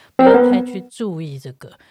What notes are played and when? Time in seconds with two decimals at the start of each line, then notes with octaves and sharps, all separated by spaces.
0.19 C4
0.27 A#4
0.34 B3